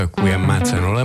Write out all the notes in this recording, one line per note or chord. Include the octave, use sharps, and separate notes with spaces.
G3
F#5
C#3
B3
D3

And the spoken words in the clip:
a cui ammazzano la